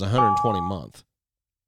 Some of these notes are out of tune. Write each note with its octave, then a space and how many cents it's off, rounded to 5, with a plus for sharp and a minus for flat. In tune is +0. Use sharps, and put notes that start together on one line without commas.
G#5 +5 D6 -25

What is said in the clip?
120 month